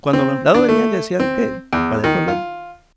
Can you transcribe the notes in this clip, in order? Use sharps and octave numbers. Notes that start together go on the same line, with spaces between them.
C4
D4
A3
C4
E2
D#3
F4